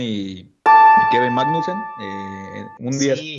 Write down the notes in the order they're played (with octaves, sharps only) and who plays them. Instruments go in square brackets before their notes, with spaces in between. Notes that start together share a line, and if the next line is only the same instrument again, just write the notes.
[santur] A5 D6